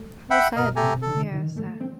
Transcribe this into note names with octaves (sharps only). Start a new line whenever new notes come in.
E5 F#5 G5 B5
A#4 D#5
A3 G4 A4 G#5 A#5
A4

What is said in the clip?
How sad. Iya, sad.